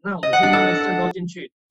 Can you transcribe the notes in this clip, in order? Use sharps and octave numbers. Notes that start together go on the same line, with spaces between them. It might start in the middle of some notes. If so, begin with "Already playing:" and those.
D#5
F#5
D4
A4